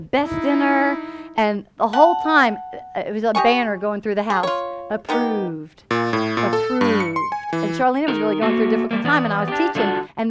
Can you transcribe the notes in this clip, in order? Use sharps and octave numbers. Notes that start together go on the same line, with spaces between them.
D#4 E4
F#5 A5
G4 D#5 G#5 C#6
G#4
F4 C#5
D#3 B3 D#4 G4
A#2
A2
A#2
A4
G2
C#7
C6
G#5
E3
D#4 A#4
A3 A#3 F#4
G3 A#3
E3 B3 D5
D4 G4
D3 G3 A3 D4 F4 F#4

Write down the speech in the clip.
best dinner. And the whole time, uh, it was a banner going through the house approved, approved. And Charlena was really going through a difficult time, and I was teaching, and